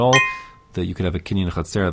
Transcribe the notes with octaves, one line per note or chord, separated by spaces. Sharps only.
C6 A#6 C7 D#7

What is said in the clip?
all that you could have a kinyan chatzera,